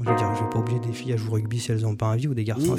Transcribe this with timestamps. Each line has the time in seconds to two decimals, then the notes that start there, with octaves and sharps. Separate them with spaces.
0.06 B2 A#3 D#4 C5